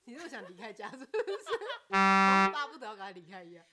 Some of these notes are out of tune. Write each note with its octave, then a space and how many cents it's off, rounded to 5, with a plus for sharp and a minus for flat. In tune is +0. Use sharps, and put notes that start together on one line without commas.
G3 -20